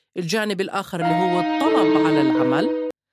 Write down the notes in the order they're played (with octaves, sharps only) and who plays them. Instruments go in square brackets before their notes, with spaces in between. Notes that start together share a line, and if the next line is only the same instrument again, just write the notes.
[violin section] D#4 [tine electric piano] F5 A#5
[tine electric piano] E4 A4
B4